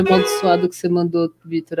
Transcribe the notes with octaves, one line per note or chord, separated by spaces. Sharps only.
F#4
B4
G#4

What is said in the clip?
amaldiçoado que você mandou, Vitor?